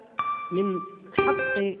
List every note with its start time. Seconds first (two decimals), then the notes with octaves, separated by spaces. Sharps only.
0.19 D6
1.19 G4
1.39 C5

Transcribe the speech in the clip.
من حق